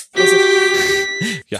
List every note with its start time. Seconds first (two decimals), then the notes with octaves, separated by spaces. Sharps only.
0.16 F#4 G4 B6